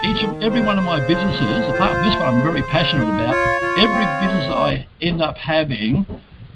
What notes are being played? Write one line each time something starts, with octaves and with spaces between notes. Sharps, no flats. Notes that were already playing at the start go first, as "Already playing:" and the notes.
Already playing: A4
D#3
C#3 C5
C#3
F3
A2
F4
A3
C#3
C#3
D#4
F4 C#5
F4
C4
A3
A3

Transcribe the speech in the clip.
Each of every one of my businesses, apart from this one, I'm very passionate about. Every business I end up having,